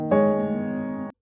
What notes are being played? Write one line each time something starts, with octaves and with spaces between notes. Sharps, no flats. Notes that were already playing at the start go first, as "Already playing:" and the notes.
Already playing: D#3
G#3 C#5